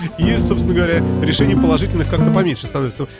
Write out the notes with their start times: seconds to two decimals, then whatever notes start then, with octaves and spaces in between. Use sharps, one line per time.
0.21 F1 A#1 E2 A#2
0.93 F#2 B2
1.39 D2 B2 C#4
1.57 C#2 A#3 C4
1.79 G1
2.18 D#3 A3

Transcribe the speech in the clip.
И, собственно говоря, решений положительных как-то поменьше становится.